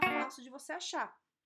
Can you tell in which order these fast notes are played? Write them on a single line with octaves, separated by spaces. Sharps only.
F#4 A#3 D4